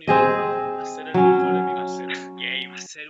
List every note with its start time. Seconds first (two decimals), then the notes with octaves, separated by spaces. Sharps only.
0.07 C4 G#4 D#5
1.14 F#3 C#4